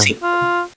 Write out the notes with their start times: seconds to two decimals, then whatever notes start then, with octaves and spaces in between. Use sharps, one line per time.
0.23 F4